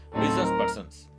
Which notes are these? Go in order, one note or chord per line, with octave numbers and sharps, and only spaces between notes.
A2 F#3 C4 D#4 A4
A#4